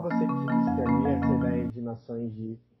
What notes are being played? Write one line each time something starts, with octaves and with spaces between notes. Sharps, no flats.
F3 A#3 C#4
C#3
F3 A#3 C#4
F2
C#3 F3 A#3 C#4
F2
C#3 F3 A#3 C#4
F3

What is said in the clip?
você disse ali, essa ideia de nações de